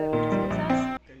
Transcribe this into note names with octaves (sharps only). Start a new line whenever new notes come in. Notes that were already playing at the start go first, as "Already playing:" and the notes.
Already playing: D#3
A#2
G3
A#1
C4